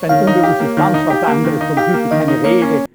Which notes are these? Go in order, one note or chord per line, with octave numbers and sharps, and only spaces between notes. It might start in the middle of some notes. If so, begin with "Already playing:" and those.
Already playing: C#5
D#3 F5
D#4
G4
A#3
D#3
D#4
G4
A#3
D#3
D#4
G4 F5
A#3
D#3 D#5
D#4
A#3 C#5
C#4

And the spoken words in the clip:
mein Unbewusstes ganz was anderes, von Güte keine Rede,